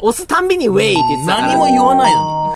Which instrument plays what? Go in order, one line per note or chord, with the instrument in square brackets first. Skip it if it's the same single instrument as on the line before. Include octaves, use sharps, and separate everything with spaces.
[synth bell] A5
[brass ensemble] F#2 B2 G5
[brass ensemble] D#3 [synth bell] A#5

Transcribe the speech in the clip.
押すたんびにウェイって言ってた。何も言わないのに。